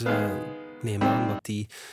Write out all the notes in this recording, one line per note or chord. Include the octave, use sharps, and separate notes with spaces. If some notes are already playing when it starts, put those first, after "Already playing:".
D#3 G#3 B3 F5
C3 D#3 G3 C4